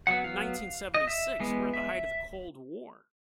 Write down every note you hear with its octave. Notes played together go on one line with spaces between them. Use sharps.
F#3 B3 F#5
F5
D#5
E5
E3 G#3 B3
E5